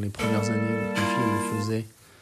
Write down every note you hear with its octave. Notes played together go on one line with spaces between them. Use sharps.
G3 A#3 A4 A5
E4 F4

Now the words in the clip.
les premières années. Donc ma fille, elle le faisait